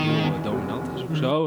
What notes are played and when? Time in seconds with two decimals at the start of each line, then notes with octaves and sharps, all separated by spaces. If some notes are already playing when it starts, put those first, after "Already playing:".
Already playing: B2 D#3
0.09 C#3
0.23 E2
0.38 E3
0.52 F1
0.67 C#3
0.81 E2
0.96 F#3
1.10 C#3